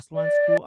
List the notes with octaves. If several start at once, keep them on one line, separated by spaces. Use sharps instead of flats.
D5